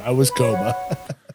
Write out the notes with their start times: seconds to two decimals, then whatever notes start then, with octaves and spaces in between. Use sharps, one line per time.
0.20 B4
0.31 B5
0.41 C#5
0.52 F#5